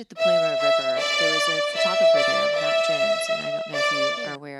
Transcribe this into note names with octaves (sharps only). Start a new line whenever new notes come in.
E5
E5
D5
E5
D5
E5
D5